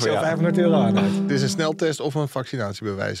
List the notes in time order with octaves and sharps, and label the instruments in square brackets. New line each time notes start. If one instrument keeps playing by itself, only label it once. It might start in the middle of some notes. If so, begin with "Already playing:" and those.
[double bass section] E3 G3